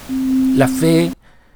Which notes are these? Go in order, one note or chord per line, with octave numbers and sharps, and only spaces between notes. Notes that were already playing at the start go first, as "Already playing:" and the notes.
C4